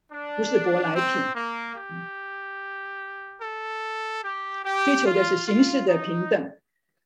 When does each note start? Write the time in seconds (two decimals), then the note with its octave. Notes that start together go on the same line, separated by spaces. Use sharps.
0.11 D4
0.94 C4
1.34 A#3
1.76 G4
3.41 A4
4.23 G4
4.64 G4
5.05 F4
5.47 F4
5.87 D#4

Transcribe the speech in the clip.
不是舶来品。追求的是形式的平等，